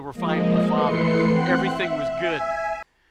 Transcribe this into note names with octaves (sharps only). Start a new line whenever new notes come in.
F3 G#3 A#3 D#5
E3 A3 B4 C6 C7 C#7
C4 F#5 G5 C6 F#6
E5
E5 G#5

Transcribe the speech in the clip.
were fine with the Father. Everything was good.